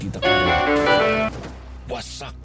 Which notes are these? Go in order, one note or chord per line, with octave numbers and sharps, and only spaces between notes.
D4 F4 F#4 C#5
C4 D4 F#4
D3
D3 E3 D4 G4 B4 D5
A3